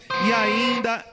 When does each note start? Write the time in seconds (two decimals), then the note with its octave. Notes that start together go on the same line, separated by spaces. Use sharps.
0.11 B3 C5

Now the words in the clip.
e ainda